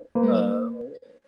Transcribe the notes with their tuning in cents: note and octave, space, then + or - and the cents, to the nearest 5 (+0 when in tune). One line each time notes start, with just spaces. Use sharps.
A#3 +0 B4 +40